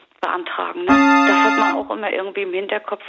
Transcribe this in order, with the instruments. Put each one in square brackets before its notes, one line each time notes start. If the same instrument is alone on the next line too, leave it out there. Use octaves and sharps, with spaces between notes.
[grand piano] C#4 [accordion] F5 A5 D#6